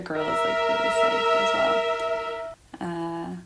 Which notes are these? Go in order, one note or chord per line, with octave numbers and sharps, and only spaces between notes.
A#4 E5